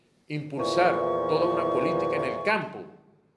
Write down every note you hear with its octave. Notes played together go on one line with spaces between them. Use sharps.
E2 A#2 E3 F3 C#6